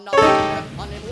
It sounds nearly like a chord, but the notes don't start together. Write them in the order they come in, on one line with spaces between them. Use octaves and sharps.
C#5 A4 D#4 G4